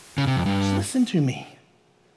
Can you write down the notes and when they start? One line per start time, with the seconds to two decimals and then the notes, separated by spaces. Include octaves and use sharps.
0.18 C#3
0.27 C3
0.37 F2
0.46 G2